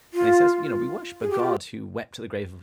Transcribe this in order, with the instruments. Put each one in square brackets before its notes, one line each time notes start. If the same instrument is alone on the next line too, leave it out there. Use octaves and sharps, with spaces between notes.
[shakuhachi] F4
G#4
G4
F4